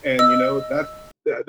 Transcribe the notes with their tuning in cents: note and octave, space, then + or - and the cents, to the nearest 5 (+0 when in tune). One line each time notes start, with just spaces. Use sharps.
D#5 +0 E6 +0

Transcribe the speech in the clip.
and you know, that's that,